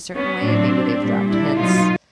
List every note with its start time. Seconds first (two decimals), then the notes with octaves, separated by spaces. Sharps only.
0.13 B3 C#4
0.42 A2 F#3 C4 D4
1.00 A#2 G3
1.28 D4 E4
1.58 B2 F#3 D#4 F4